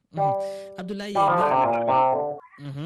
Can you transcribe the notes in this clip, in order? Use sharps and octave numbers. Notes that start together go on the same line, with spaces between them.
G3
G3
F3
D3
C3
A#2
C3
D3